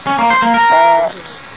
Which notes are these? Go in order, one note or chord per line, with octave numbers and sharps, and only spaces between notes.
C#4
A#3
C5
A#3
A#4